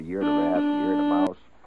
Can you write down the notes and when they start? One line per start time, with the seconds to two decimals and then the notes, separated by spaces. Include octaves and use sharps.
0.21 D4
0.56 D4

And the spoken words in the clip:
year of the rat, the year of the mouse,